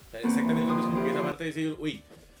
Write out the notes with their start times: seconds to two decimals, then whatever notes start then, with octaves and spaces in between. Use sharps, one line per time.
0.23 E2 A#3 C4 B4 C#6
0.44 C3 E3
0.67 F2 D3 C6 D#6
0.95 E4 F4 G4 B4 C5
1.14 D3 E3 F3 B4 C5 C6